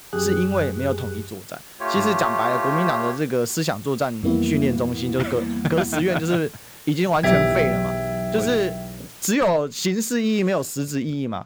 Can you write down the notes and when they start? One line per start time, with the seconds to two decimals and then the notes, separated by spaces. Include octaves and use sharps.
0.13 F#2 G4 G#4 F#6
1.80 A3 F4 G4 C#5
4.23 F2 E3 G3 A#3 B3 E4
7.23 B1 E2 G4 E5 G5 G#6